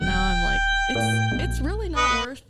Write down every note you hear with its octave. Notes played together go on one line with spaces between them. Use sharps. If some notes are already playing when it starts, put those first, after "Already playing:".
D#1 G5
A2
A#1
B3 B4 D#5